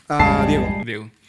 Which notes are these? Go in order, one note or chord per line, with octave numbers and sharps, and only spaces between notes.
A#1 F2 G#2 G3 G#3 A5 C7